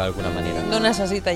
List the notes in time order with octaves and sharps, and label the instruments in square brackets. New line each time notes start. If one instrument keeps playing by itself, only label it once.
[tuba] E2 [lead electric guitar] F4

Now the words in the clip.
d'alguna manera. No necessita